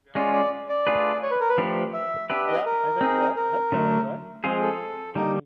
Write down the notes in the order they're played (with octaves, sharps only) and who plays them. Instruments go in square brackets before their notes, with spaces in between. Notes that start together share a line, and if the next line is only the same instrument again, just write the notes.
[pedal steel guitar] G#3 C#4 F4 [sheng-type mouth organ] D5
[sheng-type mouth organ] D5
D5
[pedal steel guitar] A3 D4 F4 G#4 B4
[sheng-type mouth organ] C#5
B4
A#4
B4
[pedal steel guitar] F3 A3 D4 G4
[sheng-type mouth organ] E5
[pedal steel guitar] B3 D4 G4 B4 [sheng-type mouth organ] E5
[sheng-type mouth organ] D#5
A#4
[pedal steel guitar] C4 D#4 G#4
[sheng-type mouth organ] A#4
[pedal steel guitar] D3 F#3 A3
F3 G#3 C4 F4 G#4
[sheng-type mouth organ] A4
[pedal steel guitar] D3 G3 A#3 [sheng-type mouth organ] D#4